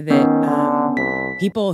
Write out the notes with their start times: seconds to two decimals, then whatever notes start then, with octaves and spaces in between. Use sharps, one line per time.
0.10 D#3 B3 C#4
0.47 D3
0.97 C2 B6